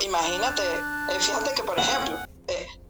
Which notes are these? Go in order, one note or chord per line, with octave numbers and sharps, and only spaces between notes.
D4 A5 F#6
A#3 C4 C#4 F#5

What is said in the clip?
Imagínate, eh, fíjate que, por ejemplo, eh,